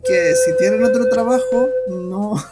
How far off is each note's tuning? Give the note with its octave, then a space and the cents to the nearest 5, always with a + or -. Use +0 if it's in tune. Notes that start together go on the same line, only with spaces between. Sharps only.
C5 -40